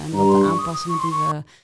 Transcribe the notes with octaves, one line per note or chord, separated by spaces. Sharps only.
G2 A#5
C6
C#6
D#6
D#6
C#6
C6
C#6